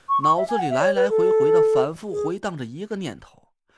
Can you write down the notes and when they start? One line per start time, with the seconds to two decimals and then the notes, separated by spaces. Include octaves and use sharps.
0.09 C#6
0.22 C#6
0.37 E5
0.48 G#5
0.59 F#5
0.70 E5
0.80 C#5
0.95 B4
1.09 A4
2.11 G#4